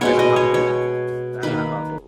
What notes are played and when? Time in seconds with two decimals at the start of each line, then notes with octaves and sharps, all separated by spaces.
0.01 B2 G#3 B3 C#5
0.19 D#5
0.36 C#5
0.54 C#5
1.43 D#3 A#3 B4